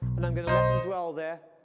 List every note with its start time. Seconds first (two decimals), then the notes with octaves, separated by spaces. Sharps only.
0.02 B1
0.47 B1 D#4 C5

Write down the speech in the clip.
and I'm going to let them dwell there,